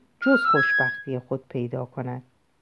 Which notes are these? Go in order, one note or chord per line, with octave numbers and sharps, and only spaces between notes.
F6
F6
E6
G#6